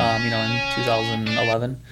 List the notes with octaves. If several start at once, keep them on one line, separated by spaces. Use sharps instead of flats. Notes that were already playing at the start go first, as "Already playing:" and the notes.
Already playing: C#4
D4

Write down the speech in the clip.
Um, you know, in 2011,